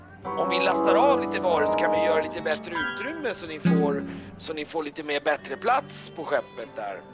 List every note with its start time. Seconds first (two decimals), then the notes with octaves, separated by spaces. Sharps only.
0.25 F#3 B4 C#5
0.40 F#3 C#4
0.64 E4 G#4 C5
0.83 G2 B3 B4 D6
1.48 G#3 B3 A#4
1.64 D#4 G#4
2.75 B5 F6 G6 G#6
3.65 F3 G#3 C#4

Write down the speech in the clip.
om vi lastar av lite varor så kan vi göra lite bättre utrymme så ni får så ni får lite mer bättre plats på skeppet där.